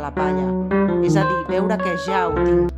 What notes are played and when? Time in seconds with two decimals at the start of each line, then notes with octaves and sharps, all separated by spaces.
0.17 F#3
0.71 G3
0.88 F3
1.07 D#3
1.21 C5
1.49 F#3
1.80 C#5
2.08 A4
2.36 F3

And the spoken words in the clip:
la palla, és a dir, veure que ja ho tinc